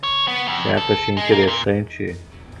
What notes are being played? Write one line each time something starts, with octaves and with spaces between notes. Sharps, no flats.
C#5
B3
F2
A4
G#3
A#3
A#2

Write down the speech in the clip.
certo? Achei interessante